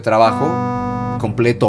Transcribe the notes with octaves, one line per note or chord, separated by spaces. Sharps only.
G2 B2 B3
G1 A#2 D3